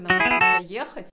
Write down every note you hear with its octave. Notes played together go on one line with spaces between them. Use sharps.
F#3 F#4
E4 G#4
B3
E4 G#4
F#3 F#4 A4